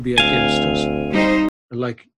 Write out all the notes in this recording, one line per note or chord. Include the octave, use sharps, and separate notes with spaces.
D2 C4 F5 G#5
G3 D#4 C5